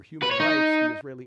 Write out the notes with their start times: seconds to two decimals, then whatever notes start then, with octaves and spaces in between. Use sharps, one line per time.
0.23 B4
0.31 C#5
0.40 D#4